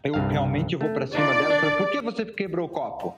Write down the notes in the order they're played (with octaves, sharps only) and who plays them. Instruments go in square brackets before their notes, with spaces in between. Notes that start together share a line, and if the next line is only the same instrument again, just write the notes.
[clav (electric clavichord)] C2 G2 F5
A3
[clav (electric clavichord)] D4 D#4 F4 [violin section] D5
[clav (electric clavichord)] D4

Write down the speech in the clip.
Eu realmente vou para cima dela e falo, por que você quebrou o copo?